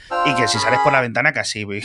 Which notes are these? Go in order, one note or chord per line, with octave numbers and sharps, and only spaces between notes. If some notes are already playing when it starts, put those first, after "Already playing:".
D4 F4 C5 G5 E6 F6
C#4 G#4 A#4 B5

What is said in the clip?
y que si sales por la ventana casi